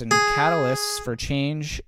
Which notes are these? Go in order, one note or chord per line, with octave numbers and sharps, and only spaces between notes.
G#4